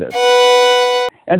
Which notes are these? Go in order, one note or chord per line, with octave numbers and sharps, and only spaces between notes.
B4 F#5